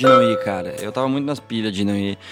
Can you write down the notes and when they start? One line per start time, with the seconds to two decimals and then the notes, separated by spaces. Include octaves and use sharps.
0.04 C5 E6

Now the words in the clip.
de não ir, cara. Eu tava muito nas pilhas de não ir.